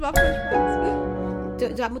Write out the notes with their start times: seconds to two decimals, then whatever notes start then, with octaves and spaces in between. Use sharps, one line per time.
0.14 C#5 F5 G#6
0.51 A#1 F#3 D4 F#4 G#4 B4 F#5 G#5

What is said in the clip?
war voll Spaß. Du, du,